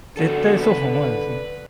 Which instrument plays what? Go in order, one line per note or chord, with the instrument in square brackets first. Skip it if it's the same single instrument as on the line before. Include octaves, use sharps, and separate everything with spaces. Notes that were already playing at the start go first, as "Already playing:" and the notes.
[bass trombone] D3 [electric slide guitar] B3 F#4 A4
[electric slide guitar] B4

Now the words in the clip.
絶対そうは思わないですね。